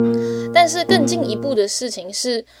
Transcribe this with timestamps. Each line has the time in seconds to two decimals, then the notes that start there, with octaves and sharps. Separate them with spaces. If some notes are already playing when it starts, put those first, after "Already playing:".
Already playing: A#2 A#3
0.89 A#2 A#3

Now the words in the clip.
但是更进一步的事情是，